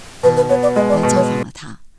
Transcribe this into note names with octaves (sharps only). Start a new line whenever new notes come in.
B2 B4
B4
B3 C#5
D5
G#3 D#5
D5
B2
C#5